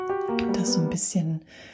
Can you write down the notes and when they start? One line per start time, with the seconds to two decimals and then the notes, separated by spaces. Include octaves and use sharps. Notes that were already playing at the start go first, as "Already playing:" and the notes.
Already playing: F#4
0.09 G4
0.29 A#3
0.49 G3
0.67 B3